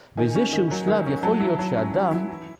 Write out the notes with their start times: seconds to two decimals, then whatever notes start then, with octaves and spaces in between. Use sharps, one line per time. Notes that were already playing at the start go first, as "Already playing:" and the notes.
0.17 D#3 G#5
0.35 C#4
0.53 D#3
0.71 F#3
0.88 D#3
1.06 C#4
1.23 F#3 A5
1.40 E4
1.59 F#3
1.77 C#4
1.94 F#3
2.11 E4
2.29 E3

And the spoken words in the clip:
באיזשהו שלב יכול להיות שהדם,